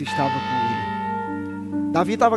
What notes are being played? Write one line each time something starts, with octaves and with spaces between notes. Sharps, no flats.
A#4 A5